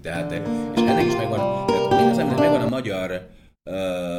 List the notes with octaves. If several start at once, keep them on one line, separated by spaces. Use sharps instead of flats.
D3
A#3
A#3 F4
G4
F4
C3
G3
C3 A#4
G4
A#3
C3
D4